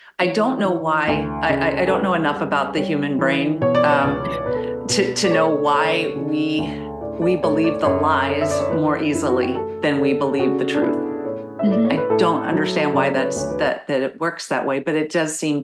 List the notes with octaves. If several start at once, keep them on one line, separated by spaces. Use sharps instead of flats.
E3 C#5
E3
D2
C#3
A4
G3 B4
G3
G3 C#5
E3
B2 C#5
D5
C#5
C#2
B2 B4
A4
B4
B2 B4
D5
A3 C#5
D3
C#3
D2
A2 D5
D5
A2 C#5
D5
F#2 C#5
D3
E5
D5
C#5
E3 B4
F#2 E4
F#4
G4
A3 A4
D3
C#3 F#4
D4
B3 E4
A2 C#5
E5
A2 D5
C#5
B4
A2 A4
F#3
C#3 D5
B4
C#5
D2 C#5
B4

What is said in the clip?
I don't know why I, I don't know enough about the human brain um, to to know why we we believe the lies more easily than we believe the truth. Mm-hmm. I don't understand why that's that that it works that way, but it does seem